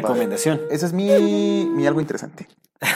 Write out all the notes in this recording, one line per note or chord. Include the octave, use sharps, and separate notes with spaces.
B4
A#4
C#5
E4
D#4
E4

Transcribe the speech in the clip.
recomendación. Esa es mi, mi algo interesante.